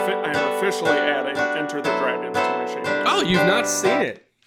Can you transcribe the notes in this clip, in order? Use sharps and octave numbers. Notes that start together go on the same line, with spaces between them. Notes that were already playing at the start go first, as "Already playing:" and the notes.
Already playing: G3 B3 F#4 A4
G3 B3 F#4 A4
G3 D4 F#4
G3 D4 F#4
F#3 B3 E4 A4 C5
F#3 B3 E4 A4 C5
B2 G3 D4 G4 C5
B2 G3 D4 G4 C5
B2 G3 C4 E4 G4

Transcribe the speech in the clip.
i am officially adding enter the dragon to my shameless Oh, you've not seen it?